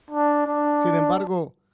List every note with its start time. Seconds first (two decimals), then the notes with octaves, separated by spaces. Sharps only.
0.11 D4
0.46 D4